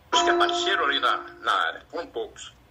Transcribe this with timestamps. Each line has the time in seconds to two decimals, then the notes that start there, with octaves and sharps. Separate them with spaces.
0.13 D4 F4 B5 E6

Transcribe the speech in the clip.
que apareceram ali na, na área, foram poucos.